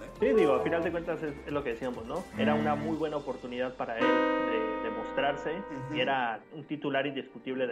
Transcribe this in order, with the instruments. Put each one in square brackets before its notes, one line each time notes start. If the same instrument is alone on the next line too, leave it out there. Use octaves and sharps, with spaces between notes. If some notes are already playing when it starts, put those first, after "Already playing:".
[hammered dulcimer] A4
F#4
E3
[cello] A2 A3
[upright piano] C4 D#4 B4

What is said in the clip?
¿eh? Sí, digo, a final de cuentas es, lo que decíamos, ¿no? Era una muy buena oportunidad para él de, demostrarse y era un titular indiscutible de